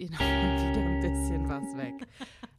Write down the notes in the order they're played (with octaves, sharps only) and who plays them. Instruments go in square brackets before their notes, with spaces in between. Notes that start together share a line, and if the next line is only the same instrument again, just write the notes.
[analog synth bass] C#2 [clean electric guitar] C#4 G4 A#4